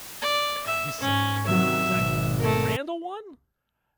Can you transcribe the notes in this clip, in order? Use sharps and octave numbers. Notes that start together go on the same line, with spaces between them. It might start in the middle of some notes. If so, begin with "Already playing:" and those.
D5
E5
G#2 C#4
C3 D#3 F#3 E5
G#1 B2
A3 A#4